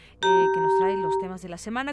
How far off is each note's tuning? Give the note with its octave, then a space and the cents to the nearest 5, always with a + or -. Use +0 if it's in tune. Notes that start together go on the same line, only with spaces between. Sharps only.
G4 -25 A#5 +0